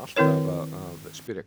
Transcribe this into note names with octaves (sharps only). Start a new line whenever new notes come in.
D#3 C4 E4 A#4 C#5